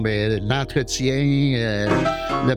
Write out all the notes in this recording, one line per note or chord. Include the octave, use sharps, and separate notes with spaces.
C3 E3 F#3 D#4
E5 G5 E6
C#3 F4 C#6